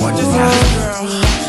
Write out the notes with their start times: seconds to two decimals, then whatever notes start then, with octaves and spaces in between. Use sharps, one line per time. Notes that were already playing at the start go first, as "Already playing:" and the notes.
0.10 E4
0.21 C#4
0.32 B3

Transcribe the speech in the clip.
What just happened, girl?